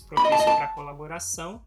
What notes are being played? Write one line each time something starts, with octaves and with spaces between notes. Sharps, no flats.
B5
D#5
A5
D#5
A5